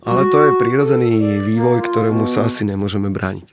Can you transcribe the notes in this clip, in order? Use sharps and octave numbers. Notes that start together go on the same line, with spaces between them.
F#4
A4
D5
A#3
F4
B2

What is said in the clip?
Ale hm. to je prírodzený vývoj, ktorému sa asi nemôžeme brániť.